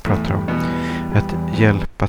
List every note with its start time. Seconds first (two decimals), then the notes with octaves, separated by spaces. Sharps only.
0.06 E2 A2 A3
0.28 G3
0.48 B2 E3 B3
0.69 E2
0.90 G3
1.12 G3
1.33 E2
1.54 E2